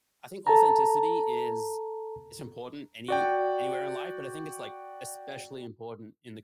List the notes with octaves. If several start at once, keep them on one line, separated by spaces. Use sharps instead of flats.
A4 A5 A#5
F#4 D5 G5